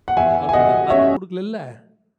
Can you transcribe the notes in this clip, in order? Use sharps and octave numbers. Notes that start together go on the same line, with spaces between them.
F#5
E2 E5 G#5
G#5
B2 D#5 F#5
C#4 C#5 E5